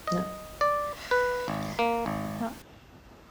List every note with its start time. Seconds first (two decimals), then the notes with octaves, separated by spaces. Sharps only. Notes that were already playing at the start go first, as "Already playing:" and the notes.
0.07 D#5
0.61 D5
1.11 B4
1.48 G#1
1.79 A#3
2.06 G#1